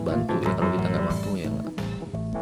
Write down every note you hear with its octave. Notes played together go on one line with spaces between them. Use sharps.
A#2
F2
F#2
F#2